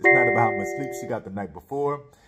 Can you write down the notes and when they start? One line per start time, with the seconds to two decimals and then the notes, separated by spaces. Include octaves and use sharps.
0.04 F4 G4 D5 F#5 A#6 C7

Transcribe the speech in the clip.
It's not about how much sleep she got the night before.